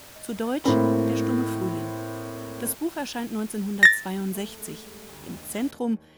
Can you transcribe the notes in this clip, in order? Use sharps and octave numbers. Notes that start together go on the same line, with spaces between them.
A2 A#3 C4 B5
A6 A#6